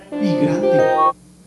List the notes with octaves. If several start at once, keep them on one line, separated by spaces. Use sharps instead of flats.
C3 F3 A#3 D4
A4 D#5
G4 C5
D#4 A#4 G5
E3 C#6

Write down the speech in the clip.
y grande.